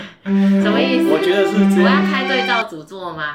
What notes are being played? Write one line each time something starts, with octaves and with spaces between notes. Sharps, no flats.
G3
E4
G4
G3
F#4
G5